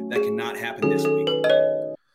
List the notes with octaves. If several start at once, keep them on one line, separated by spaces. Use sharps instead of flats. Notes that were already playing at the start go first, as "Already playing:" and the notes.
Already playing: F#3 A3 C#4
G#4
D#3 F#3 C#4 G#4 A4
A4
B4
D#5
C#5